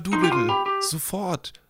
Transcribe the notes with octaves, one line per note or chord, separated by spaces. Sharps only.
D#4 C6
G4 D6
F4 C6
G4 B5
G4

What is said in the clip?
Doolittle. Sofort.